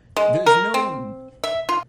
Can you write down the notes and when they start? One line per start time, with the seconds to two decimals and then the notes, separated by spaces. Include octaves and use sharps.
0.16 G#3
0.46 A#4
0.74 C4
1.44 E5
1.69 F4